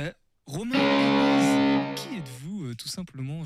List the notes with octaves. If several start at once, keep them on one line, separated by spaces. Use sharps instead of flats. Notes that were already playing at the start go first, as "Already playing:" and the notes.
G#3 C#4